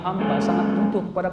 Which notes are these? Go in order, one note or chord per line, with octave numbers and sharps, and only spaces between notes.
G#3 A#3 C#4 F4 A4 G#5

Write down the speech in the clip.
hamba sangat butuh kepada